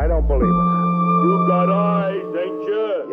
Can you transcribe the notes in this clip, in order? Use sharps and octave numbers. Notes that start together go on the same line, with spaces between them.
A1
F3 D6